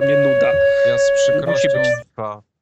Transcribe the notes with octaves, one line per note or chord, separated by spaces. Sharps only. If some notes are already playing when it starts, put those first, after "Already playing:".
Already playing: C#5
D5
C#5
D5